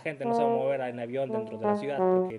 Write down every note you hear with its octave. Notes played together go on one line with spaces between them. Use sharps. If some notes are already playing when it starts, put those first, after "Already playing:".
A#3
A3
G#3
F#3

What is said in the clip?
gente no se va a mover en avión dentro de la ciudad porque